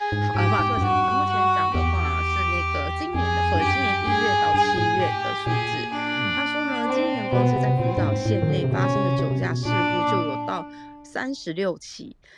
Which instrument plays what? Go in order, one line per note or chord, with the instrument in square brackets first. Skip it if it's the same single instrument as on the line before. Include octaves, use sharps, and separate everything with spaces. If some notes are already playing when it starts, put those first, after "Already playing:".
Already playing: [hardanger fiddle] G#4
[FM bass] G#2
[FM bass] G#2 [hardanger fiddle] G4
[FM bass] G#2
F#2
[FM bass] G2 [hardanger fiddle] F#4
[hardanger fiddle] F#4
[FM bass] E2 [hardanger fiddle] G4
[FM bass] F2 [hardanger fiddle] G#4
[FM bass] G2
[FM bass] F#2 [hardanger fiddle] G4
[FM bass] G2 [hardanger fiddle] G#4
[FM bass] G2 [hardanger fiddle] G#4
[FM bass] A2
[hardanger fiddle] G4
[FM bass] A#2 [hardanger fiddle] G#4
[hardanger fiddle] D4
C4
[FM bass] B2 [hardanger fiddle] B3
[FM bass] C3
[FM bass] A#2 [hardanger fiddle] C4
[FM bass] G2
G#2
A2
D#3
D3
C#3
C3
[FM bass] B2 [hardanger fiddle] C#4
[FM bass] C3
C3
C3
B2
[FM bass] A#2 [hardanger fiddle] D4